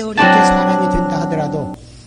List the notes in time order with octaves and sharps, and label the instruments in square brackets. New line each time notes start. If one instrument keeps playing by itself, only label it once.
[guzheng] F#3 C4 D4 A5